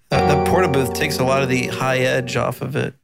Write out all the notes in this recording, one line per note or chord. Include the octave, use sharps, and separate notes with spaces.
F2 F#3 A#3 F#4 G4 D7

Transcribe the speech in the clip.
That, that porta booth takes a lot of the high edge off of it.